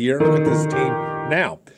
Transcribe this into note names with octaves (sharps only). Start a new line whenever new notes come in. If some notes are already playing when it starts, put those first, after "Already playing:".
D#3 A#4
D#3
G4